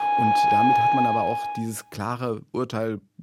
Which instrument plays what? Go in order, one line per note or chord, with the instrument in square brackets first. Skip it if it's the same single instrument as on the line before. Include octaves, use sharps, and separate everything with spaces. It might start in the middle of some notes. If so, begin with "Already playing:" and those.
Already playing: [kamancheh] G#5